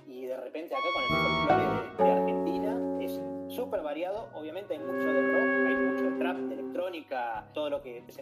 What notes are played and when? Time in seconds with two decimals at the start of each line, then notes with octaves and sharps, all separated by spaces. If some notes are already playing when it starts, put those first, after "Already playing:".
0.75 C#6
1.10 D#2 E3 G4 A#4 E5
1.50 A1 G#2 E3 F#4
1.99 F#2 C#4 A4 C#5 G#5
4.79 C4 G4 C#5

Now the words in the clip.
y de repente acá con el folclore de, de Argentina es súper variado. Obviamente hay mucho de rock, hay mucho de trap, de electrónica, todo lo que se